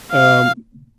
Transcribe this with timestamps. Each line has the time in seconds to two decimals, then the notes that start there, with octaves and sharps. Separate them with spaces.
0.12 F5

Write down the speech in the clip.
Ehm,